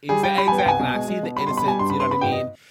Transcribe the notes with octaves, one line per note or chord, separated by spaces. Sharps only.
G3 G#4
G3 G5
G3 B5
B3 G#5
G5
C2 G#5
B2
G#3
G#3
B2
G3 B5
C6
B2
B5
G3 G#5
G2 C6
B5
B3
C6
B3 B5
G#1 G5
D#5